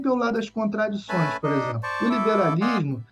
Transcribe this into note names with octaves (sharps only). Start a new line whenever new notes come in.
A3 C#4 B4 G#5 A5 B5
D4 D#4 D#5
C5 D5 A5 C#6 D6
A3 E4 A4 D6
D5 D#5 F5 F#5 G#5 C6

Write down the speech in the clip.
pelo lado das contradições, por exemplo. O liberalismo